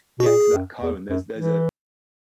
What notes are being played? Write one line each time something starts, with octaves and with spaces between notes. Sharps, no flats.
B2 F#4
A#2 G#4
F#2
E2
F#2
E3